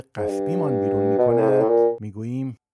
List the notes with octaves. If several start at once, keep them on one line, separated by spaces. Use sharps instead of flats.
G#2
G2
B2
A#2
A2
G#2
A2
A#2